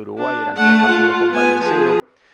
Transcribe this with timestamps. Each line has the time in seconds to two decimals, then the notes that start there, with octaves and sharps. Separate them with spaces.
0.18 D4
0.57 A3 F#5
0.88 F4
1.33 B3 G#5
1.62 F3 G#4